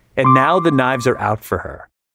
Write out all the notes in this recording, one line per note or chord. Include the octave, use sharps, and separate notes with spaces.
C6 D6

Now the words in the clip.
and now the knives are out for her.